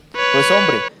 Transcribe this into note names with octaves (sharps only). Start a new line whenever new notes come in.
B4 C#5